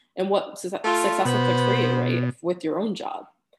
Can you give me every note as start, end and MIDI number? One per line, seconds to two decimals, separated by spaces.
0.84 1.22 57
0.84 1.22 65
1.25 2.30 47
1.25 2.09 59
1.25 2.09 71
1.25 2.09 72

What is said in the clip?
and what success looks like for you, right? With your own job.